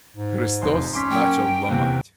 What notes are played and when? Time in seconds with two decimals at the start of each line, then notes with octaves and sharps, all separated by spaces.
0.16 G#2
0.62 F1 F2 C6
0.94 C#4 C6 D6 B6
1.11 F#3 A#3 G5
1.68 E2 C3 A#3